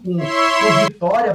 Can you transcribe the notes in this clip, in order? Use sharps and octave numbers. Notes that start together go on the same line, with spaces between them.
E4 C#5 E5 C6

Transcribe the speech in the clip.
com, com vitória